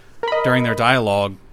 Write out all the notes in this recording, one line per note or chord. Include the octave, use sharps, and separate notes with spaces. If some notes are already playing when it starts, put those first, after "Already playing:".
A#4 D#5 B5